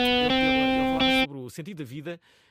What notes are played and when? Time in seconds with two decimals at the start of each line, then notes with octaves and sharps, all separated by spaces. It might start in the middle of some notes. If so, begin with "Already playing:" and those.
Already playing: B3
0.30 C4
1.00 C4